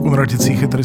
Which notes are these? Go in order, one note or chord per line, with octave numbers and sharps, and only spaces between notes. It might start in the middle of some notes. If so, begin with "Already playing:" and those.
Already playing: D#2 C#3 F#3 A#3 C#4
C#2 B2 G3 C4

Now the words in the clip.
Kunraticích je tedy